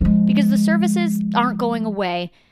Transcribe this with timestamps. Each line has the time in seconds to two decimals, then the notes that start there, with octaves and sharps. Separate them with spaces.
0.01 F3 G#3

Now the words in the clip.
because the services aren't going away,